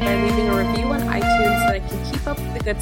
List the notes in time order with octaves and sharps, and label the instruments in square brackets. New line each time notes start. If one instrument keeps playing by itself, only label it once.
[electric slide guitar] A#3 [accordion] C6
[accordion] F5